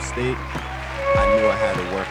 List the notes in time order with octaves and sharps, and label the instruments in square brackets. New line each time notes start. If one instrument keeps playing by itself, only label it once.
[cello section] C#5